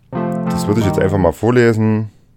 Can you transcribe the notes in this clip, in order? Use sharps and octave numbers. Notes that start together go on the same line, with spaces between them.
C3 F3 A3
C3 F3 A3
G2 D#3 G3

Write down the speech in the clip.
das würde ich jetzt einfach mal vorlesen